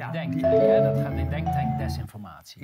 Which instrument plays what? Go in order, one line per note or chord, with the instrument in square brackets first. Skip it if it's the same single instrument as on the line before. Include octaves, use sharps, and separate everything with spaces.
[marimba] E3
C4
F#2 E5
A4
G#3 C#5
E5
C#3
A3
E2
E3
C#3 F#5
A3
E2